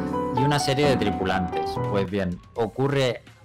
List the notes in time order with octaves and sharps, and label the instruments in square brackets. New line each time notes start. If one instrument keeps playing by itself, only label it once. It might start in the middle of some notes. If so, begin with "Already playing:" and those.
Already playing: [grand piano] E2 D3 F#3 C4
[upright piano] B4 B5
A4 A5
F#5
[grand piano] E2 D3 F#3 C4 [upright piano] F#5
[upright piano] F#5
F#5
G4 G5
[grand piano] E1 E2 B2 [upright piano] B4 B5